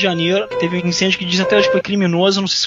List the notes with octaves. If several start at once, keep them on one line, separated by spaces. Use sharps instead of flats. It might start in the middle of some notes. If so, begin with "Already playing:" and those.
Already playing: C5
B4
C5
C5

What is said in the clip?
Janeiro, que teve um incêndio que dizem até hoje que foi criminoso, não sei se